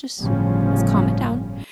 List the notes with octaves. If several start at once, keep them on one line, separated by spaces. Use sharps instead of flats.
G1 A2 C#3 F3 G3 C#4